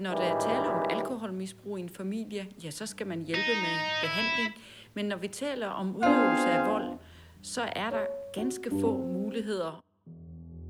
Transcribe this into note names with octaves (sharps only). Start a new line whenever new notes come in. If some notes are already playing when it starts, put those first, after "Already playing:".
C#2 D#3 E3 G3
D#4
E4
B3 C4 D4 F4 G#4 C5 F5
C#5
F#4
G2
C4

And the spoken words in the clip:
når der er tale om alkoholmisbrug i en familie, ja, så skal man hjælpe med behandling. Men når vi taler om udøvelse af vold, så er der ganske få muligheder.